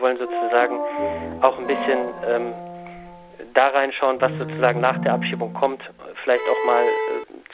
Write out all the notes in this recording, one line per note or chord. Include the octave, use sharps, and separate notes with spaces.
F4
D4
E2
G3 A#3 B3 C5 C#5
F3
D#3
F3 A#3
A4 B5